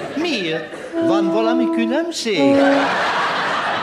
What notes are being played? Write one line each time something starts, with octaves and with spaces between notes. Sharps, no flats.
E4
C#4